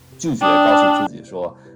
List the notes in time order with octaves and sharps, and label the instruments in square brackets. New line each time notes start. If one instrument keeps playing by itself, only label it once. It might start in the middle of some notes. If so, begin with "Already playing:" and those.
[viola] D4 [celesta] G5 D6 D#6